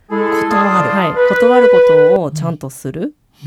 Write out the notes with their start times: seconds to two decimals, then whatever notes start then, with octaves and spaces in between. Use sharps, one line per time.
0.10 G#3 E4 G#4 A4
0.50 D5 F5 A5 C6 D#6
1.17 B4